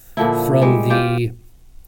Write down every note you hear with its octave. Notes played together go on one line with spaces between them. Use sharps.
A#2 D3 F3 E4
G3 G#3
F4 G4 C5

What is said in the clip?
from the